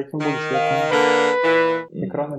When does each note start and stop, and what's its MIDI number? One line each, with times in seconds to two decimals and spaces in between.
0.20 0.90 51
0.54 0.85 77
0.91 1.29 50
0.91 1.29 58
0.91 1.82 71
1.43 1.77 46
1.43 1.77 52